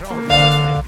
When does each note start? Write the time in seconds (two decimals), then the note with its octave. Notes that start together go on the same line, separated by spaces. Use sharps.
0.10 A#3
0.30 D3 D4 F5